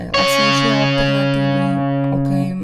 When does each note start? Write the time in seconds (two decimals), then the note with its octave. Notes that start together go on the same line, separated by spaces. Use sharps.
0.14 C#3 C#5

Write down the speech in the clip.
aj lacnejšie alternatívy, ok,